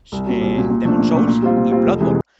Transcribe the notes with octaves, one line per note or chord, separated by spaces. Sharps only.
C2
A#2 F#3
C2
A#2 F#3
A#2
F3 A3 D4
A#2
F3 A3 D4
A#2
G3 C4 F4
A#2
G3 C4 F4
F1
C3 E3 G#3